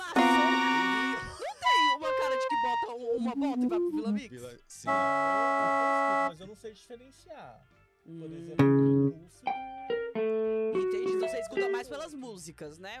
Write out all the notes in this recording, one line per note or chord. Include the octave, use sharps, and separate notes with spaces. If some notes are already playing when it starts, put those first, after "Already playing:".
B3 C4 F4 F#4 A#5 D6
B5
C5
A#5
A#4
A#3
C#4
B3
F4
D#4
G#3
C#4 E5
C#3
G5
A#4
A3
F#4
F#4
E5
G4